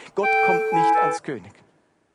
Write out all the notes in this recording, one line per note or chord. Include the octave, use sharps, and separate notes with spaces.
A4 G5
E4 G#5
A4 B4